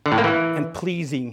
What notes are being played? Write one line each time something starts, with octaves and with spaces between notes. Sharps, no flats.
D3
A2
A#3
E3